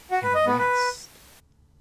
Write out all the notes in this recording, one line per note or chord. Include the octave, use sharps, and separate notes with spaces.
F#4
B4
D#5
B3
B4